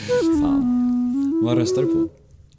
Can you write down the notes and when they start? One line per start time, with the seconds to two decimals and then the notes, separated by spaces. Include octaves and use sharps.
0.08 B4
0.21 E4
0.35 D4
0.48 C#4
0.61 B3
1.14 C#4
1.32 E4
1.49 E4
1.66 F#4
1.84 E4